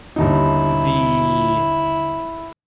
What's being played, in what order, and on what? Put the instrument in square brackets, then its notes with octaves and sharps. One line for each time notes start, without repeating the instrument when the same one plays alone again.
[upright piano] G1 D#2 D#4 [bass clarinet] E4